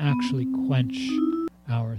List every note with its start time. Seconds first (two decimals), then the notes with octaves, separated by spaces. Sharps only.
0.09 B3
0.25 C4
1.09 D#4
1.18 E4
1.33 E4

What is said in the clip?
actually quench our